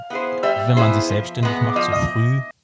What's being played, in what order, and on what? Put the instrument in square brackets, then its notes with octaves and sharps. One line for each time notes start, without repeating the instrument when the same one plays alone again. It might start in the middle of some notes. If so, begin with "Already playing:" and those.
Already playing: [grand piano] F5
[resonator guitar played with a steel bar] B3 E4 G#4 C5
[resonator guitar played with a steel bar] G3 [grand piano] E5 E6
[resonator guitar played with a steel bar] B3 E4 G#4 C5
F3
G#3 B3
[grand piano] D6
[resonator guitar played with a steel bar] F3 [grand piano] D#5 D#6
[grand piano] D#5 D#6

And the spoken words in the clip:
wenn man sich selbstständig macht, so früh,